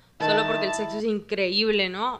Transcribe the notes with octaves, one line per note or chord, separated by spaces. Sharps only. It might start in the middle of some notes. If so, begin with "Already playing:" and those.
D#3 E4 A5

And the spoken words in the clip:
solo porque el sexo es increíble, ¿no?